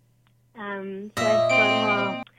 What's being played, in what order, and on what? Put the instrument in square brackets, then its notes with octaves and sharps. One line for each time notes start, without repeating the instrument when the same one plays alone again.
[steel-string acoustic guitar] A#2 [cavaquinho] D#5 E5
[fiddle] C4 [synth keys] D7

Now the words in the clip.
Um, so I thought, oh,